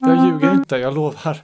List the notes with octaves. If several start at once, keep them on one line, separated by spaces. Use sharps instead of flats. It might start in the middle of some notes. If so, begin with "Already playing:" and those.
C4
C4
C#4